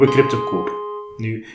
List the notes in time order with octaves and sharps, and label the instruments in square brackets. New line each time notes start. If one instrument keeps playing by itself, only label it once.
[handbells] G#4 C6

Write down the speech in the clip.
we crypto kopen. Nu,